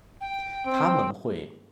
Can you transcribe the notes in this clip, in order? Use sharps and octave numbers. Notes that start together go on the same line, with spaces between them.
G5
C4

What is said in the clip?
他们会